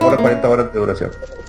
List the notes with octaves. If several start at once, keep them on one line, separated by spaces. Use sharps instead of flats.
E4
G3
A#3
C#4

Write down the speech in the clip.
hora 40 horas de duración.